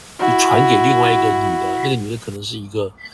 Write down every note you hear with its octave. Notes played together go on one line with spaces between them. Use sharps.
E4 F#4